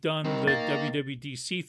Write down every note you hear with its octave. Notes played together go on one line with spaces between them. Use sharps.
D#3 G3 C4
A#3 F5 A6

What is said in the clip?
done the WWDC